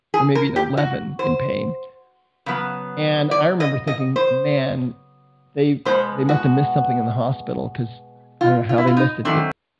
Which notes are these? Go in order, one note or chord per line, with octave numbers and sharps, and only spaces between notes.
G#4
A#4
G4
F#4
C5
C#3 F#3 B3
D5
D#5
D#5
C5
B2 G#3 B3 C5
F#4
F4
F4
E4
F4
D#4
D#3 F#3 A3 C4 D4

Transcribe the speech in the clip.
or maybe an 11 in pain. And I remember thinking, man, they they must have missed something in the hospital because I don't know how they missed it, but